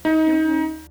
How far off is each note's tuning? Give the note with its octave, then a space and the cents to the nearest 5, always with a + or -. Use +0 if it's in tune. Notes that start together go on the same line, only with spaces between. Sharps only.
D#4 +25